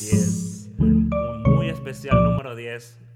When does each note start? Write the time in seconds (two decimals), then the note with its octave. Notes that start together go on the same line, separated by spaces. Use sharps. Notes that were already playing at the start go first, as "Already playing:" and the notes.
0.12 G#2 F3 G#3
0.79 D2 D3 F3 A3
1.12 D5 D6
1.45 C#2 C3 D#3 G#3 C#5 C#6
2.11 C2 A#2 F3 D5 D6